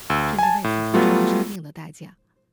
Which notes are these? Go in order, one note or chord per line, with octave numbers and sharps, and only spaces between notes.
D2 E6
G#5 A5
A2
F#3 G3 A3 B3 F4